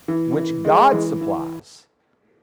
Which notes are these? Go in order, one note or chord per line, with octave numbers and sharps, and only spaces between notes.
E3
E3
G#3
E3
E3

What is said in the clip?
which God supplies,